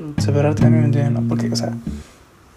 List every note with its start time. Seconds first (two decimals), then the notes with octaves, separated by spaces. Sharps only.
0.18 G#2
0.58 A#2 A#3
1.87 D2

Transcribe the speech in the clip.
separarte de mí, ¿me? No, porque, o sea,